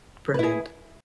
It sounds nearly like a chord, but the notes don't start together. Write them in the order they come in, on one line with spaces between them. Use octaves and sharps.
B4 E4 G#4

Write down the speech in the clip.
Brilliant.